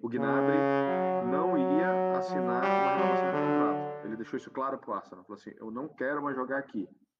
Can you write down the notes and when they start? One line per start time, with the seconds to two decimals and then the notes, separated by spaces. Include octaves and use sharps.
0.18 C#3
0.87 F#3
1.22 F#3
2.28 F#3
2.62 G3
2.97 F#3
3.33 D3